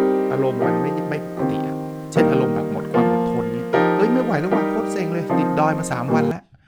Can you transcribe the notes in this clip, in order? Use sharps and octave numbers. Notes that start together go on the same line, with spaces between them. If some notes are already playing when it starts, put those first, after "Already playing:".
Already playing: G3 C4 D#4 G4 A#4
F3 D#4 G4 A#4
D#3 C4 G4
D#3 G3 A#3 D#4 A#4
F3 A#3 F4
F3 D#4 G4 A#4
G3 D#4 G4 A#4
F3 C4 D#4 A#4
A#2 G3 A#3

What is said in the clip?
อารมณ์มันไม่ไม่ปกติอะ เช่นอารมณ์แบบหมดความอดทนเงี้ยเฮ้ยไม่ไหวแล้วว่าโคตรเซ็งเลย ติดดอยมา 3 วันแล้ว